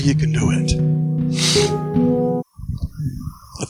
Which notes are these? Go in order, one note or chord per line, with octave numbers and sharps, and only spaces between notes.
D#3
F#3 B3
D#3
F#3 B3
D3 G#4
F3 B3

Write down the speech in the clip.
you can do it. At